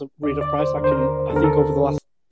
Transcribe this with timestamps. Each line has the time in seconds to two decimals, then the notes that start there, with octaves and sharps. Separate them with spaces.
0.23 D#2 D3 D5
0.41 D5
0.59 C5
0.76 D#2 D3 A#4
0.84 C5
0.91 A#4
1.29 D#2 A4
1.33 D3 A#4
1.44 A4
1.83 D3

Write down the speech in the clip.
read of price action. I think over the last